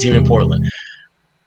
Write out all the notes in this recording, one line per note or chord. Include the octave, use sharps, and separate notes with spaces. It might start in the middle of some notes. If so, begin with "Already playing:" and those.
Already playing: G4
E2 C3 E3 G#3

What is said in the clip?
team in Portland.